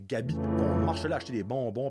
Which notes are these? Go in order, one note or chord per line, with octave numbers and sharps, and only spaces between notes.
F2 C#3 E3 A3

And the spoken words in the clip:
Gabi, puis on marchait là acheter des bonbons,